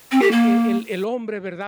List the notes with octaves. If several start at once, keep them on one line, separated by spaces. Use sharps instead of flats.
C4
G4
A#3